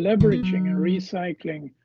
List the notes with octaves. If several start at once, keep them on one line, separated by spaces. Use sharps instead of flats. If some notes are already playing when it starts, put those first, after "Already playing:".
D#3
B3
F#3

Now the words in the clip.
leveraging and recycling